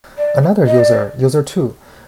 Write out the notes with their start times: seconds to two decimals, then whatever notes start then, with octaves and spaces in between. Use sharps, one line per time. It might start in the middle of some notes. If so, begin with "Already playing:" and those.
0.18 D5
0.66 D#5
0.79 D5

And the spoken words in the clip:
another user, user 2,